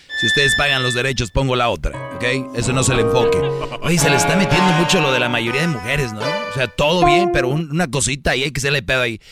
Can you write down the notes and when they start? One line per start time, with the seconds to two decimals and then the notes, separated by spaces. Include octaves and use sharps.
0.11 A6
1.93 C3 D#4 C#5 B5
2.11 C4
2.62 F#1 E2 G#3 C#6
2.88 D#4 F4 A#4 D#5 G5 D#6
3.21 C5 D#5 F#5 B5
3.36 C#3
3.97 G2 C#3 E3
4.49 D3 F#3 A#3
5.47 B3
6.20 A4 B4 D5
7.02 F4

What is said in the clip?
Si ustedes pagan los derechos, pongo la otra. ¿Ok? Eso no se le enfoque. Oye, se le está metiendo mucho lo de la mayoría de mujeres, ¿no? O sea, todo bien, pero un- una cosita y hay que se le pedo ahí.